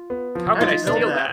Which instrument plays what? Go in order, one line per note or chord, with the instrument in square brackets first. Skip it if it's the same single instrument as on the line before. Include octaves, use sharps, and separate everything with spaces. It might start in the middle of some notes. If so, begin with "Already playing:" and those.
Already playing: [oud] F4
[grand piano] B3
F3
[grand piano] D#4 [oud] F4
[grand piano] B3 [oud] D4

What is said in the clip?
How how'd can I build steal that?